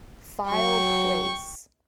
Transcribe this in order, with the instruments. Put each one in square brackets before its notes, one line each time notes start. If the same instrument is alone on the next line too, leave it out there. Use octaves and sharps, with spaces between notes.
[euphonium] F#3 [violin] G5 C#6